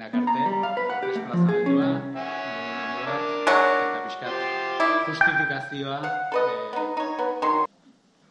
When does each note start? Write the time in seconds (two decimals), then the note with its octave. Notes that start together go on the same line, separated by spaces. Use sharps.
0.13 B3
0.27 A#5
0.46 G3
0.63 F5
0.77 B4
0.90 F#5
1.03 G4
1.15 A3
1.33 F3
1.49 G#4
1.66 C#4
1.82 C2
2.16 C#4 E5 F#5
3.07 D4 A#4
3.47 F#3 G#3 F#4
4.26 F4 G4 C5
4.80 D#3 E4 D5 D6
5.21 G5
6.03 F5 F#5
6.32 A4 B4 D#5
6.73 B3 D#4
6.97 D#4 C#5
7.19 B3
7.42 D#3 F#3 G#4 C6